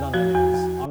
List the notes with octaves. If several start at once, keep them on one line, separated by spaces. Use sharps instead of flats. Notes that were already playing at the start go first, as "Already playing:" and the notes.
Already playing: E2
F3 F#4
E2
E2